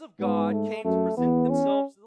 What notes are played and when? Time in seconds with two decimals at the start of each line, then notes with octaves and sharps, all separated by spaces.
0.20 G#2 B3
0.53 A3
0.85 F#2 A3
1.17 E2 B3
1.50 C#4